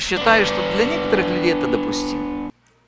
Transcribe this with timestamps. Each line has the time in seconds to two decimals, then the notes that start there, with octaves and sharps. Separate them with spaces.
0.17 B3 D4